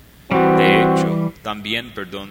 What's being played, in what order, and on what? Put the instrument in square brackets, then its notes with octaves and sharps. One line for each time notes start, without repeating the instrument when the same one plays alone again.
[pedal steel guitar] E3 G3 [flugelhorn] C4 [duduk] F#4